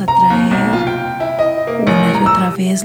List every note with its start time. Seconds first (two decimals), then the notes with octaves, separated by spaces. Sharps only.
0.08 A#5
0.30 D#2
0.51 B1
0.73 F4
0.87 G5
1.20 E4
1.39 D#5
1.67 A#3
1.87 A1
2.14 A#5
2.26 E6